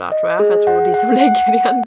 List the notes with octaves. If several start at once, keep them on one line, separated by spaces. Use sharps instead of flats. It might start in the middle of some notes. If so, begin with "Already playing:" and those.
D#5
G#4
F#5
F#5
F#5
F#5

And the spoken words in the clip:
det er, tror jeg, for jeg tror de som legger igjen